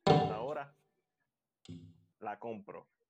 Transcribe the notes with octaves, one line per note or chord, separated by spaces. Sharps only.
D3 G3